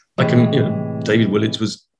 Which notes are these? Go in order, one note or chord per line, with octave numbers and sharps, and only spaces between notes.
A2 C3 E3 G#3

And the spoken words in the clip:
I can, you know, David Willetts was